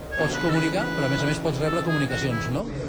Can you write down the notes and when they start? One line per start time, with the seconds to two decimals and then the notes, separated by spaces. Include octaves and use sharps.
0.12 C#5
0.19 B2 D3
0.34 B4
0.48 C#3 E3 A4
0.55 B4
0.77 B4
1.66 A4
1.87 G#4
2.09 F#4
2.31 E4